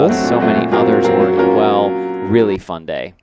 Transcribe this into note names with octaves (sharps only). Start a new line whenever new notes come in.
F#3 A3 C4 F#4
A#2
F#3 A3 C4 F#4
A#2
F#3 C4 F4 A#4
A#2
F#3 C4 F4 A#4
F#3
A#3 C#4 F4 A#4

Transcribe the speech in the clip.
us. So many others were as well. Really fun day.